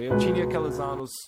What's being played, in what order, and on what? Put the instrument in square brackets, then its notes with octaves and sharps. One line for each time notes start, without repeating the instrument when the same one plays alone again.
[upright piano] C#2 B2 G#3 B4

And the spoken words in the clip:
Eu tinha aqueles anos